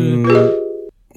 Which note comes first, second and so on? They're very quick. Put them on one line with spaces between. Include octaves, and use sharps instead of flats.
F4 B4 G#4 G4 D#5